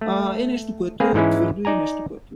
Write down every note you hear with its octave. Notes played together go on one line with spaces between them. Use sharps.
A3
A#3 C4 G#4 B4 F5
G#2 E3 G#3 C#4 E4
D#4 D5 G#5 A#5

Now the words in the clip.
е нещо, което е твърдо и нещо, което